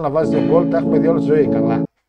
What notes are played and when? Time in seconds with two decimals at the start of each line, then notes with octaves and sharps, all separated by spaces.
0.21 C#3 E3 A3 C#4
0.82 C#3 E3 A3 C#4
1.44 C#3 E3 A3 C#4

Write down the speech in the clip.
να βάζει τον γκολ, τα έχουμε δει όλη τη ζωή. Καλά.